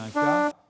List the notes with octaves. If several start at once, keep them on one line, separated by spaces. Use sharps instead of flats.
D4